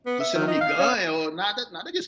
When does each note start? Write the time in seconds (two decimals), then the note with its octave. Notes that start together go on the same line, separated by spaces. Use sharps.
0.06 B3
0.20 E5
0.35 D#3
0.47 D#4
0.61 F5
0.79 C#4